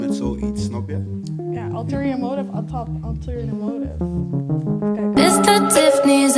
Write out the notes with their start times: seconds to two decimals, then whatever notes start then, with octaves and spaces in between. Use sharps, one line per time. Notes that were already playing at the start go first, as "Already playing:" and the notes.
Already playing: C#4
0.10 G#3
0.25 C2
0.42 G#3
0.58 G2
0.75 G2
0.90 G2
1.07 G3
1.24 D#3
1.39 F4
1.56 G#2
1.72 D#3
1.89 C#4
2.05 C#4
2.22 G3
2.37 G3
2.54 D#3
2.70 C#2
2.87 D#3
3.03 C#2
3.19 D#2
3.36 C#3
3.52 G#3
3.68 C#4
3.84 D#2
4.01 F3
4.17 C#3
4.33 C#3
4.50 D#3
4.66 G#3
4.82 G#3
4.99 G#3
5.15 G3
5.32 G3
5.48 G3